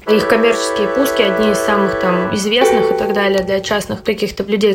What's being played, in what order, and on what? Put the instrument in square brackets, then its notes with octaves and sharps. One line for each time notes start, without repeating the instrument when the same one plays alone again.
[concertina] E4 G4 A4 B4 C#5 E5
[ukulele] F#4 G4 A4 B4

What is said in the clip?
их коммерческие пуски, одни из самых там известных и так далее для частных каких-то людей,